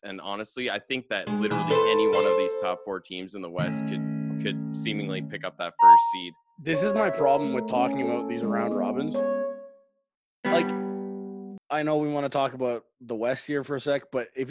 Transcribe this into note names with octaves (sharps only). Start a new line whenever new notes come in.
G#3
E3
A4 B4 C5
A4 C5
D#3 A3 C#4
A#5
C#5
E5
A#4
A3
C#4
A4
G#3
B3
C#5
G3 B3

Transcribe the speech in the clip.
And honestly, I think that literally any one of these top 4 teams in the West could could seemingly pick up that first seed. This is my problem with talking about these round robins. Like, I know we want to talk about the West here for a sec, but if